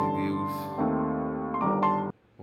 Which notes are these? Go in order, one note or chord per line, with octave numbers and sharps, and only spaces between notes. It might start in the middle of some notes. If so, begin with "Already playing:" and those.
Already playing: A1 G2 D3 A5 C6
D#2 D#3 A3 C4
C6
G1 G2 D#3 G3 A#5 D6
A5 C6